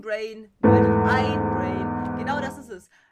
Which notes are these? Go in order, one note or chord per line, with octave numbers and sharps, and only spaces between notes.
E2 G#2 E3 A3 B3